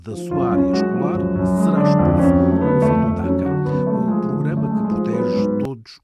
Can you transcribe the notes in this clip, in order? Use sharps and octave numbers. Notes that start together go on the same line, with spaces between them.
F3
F#2 F4
F#2 C#4
G#3 F#4
F3
F#2
F#2
G#3
D3 D4
F2
F2 C#4
F#3
A3
D3 B3
F2 A3
F2 A3
F#3 C#4
D3 F#4
F#2 B3
G#3 A3
F3 G#3
D3 A3
F#2
A3
G#3
G#3
F3
F#3 B3
G#2